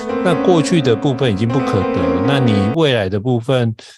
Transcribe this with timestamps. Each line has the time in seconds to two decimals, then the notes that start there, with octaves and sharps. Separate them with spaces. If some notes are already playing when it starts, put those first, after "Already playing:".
Already playing: A3 B3
0.09 A#3 C4
0.30 B3 C#4
1.50 C4
1.59 A3 B3
1.81 A#3 C4
1.97 C#4
2.02 A#3 C4
2.24 B3 C#4
2.46 A3 B3